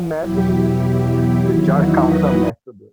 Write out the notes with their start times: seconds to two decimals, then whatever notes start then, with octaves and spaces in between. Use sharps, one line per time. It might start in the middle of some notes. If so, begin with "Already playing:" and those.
0.19 E2 B2 F#3 E4 G4
0.81 E4 G4
1.42 E2 D#3 F#3 E4
1.73 D#4 F#4
2.04 B4 D#5